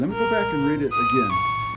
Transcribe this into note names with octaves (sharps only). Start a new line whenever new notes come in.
A#4
D#6
C#6